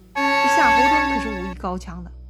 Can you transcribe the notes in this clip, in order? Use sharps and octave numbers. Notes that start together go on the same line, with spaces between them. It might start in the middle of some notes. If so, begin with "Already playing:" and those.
C#4 C#5 A5